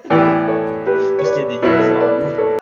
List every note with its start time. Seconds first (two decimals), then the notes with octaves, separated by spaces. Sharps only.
0.10 A2 E3 B3 E4 G4 B4 D5
0.48 A4 C#5
0.86 G4 B4
1.18 C#5
1.24 B4 D5
1.62 B2 F#3 B3 E4 C#5
1.70 B4
1.79 A4 C#5
2.00 B4 D5
2.38 A4 C#5